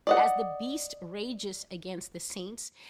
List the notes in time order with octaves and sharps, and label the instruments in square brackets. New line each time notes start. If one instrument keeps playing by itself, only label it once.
[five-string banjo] D5 D#5 F#5